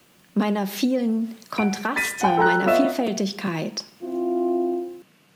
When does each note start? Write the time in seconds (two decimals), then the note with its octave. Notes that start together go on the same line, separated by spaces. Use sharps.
1.58 F#5 D7
1.96 A6 B6 D#7
2.21 F#5 G5
2.37 A4 G5 A#5 F#6
2.66 B3 F4 C#5 D#5 E5 E7
4.03 C4 E4 F4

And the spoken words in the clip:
meiner vielen Kontraste, meiner Vielfältigkeit.